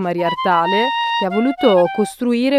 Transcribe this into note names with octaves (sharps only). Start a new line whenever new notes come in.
A#5
B5
C6
B5
A#5
F5
F#5
G#5
G5